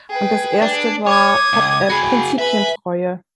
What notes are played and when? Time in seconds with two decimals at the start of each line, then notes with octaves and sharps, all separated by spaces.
0.10 G#4 B4 G5
0.62 D4
1.07 C#5 D6 D#6 G#6
1.53 C#2
1.90 F#4 G#4 B5
2.39 B4 E5 G#5 B5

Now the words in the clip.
Und das erste war äh, Prinzipientreue.